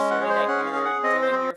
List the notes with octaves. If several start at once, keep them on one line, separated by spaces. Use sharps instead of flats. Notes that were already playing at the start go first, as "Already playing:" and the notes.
Already playing: G#3 C#4
F#5
G#4 C#5
C5
C#4 F#5
F5
G#4
F#5
C4 D#5
C5
C4